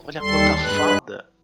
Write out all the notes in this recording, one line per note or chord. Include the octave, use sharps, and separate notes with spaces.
D#2 G3 A4 C6
G2 G#3 B4 F#6